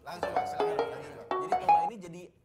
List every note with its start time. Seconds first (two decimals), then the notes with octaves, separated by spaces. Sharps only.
0.23 D5
0.36 F#5
0.60 G#4
0.79 A#4
1.31 F#4
1.52 F#5
1.69 G#5